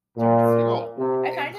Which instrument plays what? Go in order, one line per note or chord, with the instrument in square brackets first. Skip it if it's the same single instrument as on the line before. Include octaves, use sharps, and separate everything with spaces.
[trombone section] A#2
C3